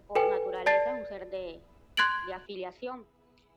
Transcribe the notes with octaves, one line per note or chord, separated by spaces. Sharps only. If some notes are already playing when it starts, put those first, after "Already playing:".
A4 B4 G5 G#5
D5 A5 A6 C7
C6 F#6 G#6 A6 D7 F#7